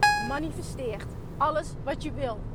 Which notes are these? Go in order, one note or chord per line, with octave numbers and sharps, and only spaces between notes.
G#5